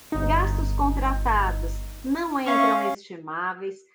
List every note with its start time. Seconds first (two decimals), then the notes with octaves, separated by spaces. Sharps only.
0.12 G1 D#4
2.46 C#4 E5 F5 C#6